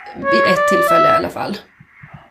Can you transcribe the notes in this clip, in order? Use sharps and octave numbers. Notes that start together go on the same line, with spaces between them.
C#5
D5
E5